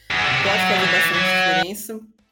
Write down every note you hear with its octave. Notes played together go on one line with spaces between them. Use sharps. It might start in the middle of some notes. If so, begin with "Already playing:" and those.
E2
D3
C3
F#3
E3
F#3